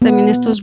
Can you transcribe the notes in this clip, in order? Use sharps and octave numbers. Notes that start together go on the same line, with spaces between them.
B3